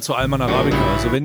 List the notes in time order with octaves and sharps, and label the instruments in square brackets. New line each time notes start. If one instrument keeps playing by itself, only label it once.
[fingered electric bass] A1 D#3
[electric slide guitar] E2 D3 D4 [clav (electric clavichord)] G2 A#2 [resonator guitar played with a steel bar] F#4
[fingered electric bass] A#1 [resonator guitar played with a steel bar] C#3 F#3 G3 [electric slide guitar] E3 E4